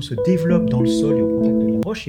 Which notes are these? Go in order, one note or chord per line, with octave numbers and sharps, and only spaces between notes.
B4
A3
E4
B4
A3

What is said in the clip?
se développe dans le sol et au contact de la roche